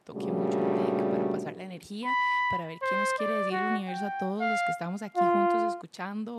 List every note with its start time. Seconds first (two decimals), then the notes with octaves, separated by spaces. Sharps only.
0.14 A#2 C#3 G3 A3 D4 F#4
2.05 B5
2.82 C5
3.19 D5
3.52 F#4
3.88 G5
4.40 F5
5.16 F4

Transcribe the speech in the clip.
toqué mucho el deck para pasar la energía, para ver qué nos quiere decir el universo a todos los que estamos aquí juntos escuchando